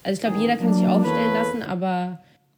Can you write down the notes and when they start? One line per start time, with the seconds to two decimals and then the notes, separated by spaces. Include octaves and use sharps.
0.24 A1 D#3 G#4
0.59 F#3 A#3 D4
1.04 E2 E3 A#3 A4 B4 C#5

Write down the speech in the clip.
Also ich glaube, jeder kann sich aufstellen lassen, aber